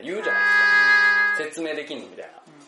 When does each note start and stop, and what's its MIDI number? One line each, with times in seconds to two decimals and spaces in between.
0.20 1.42 55
0.20 1.42 68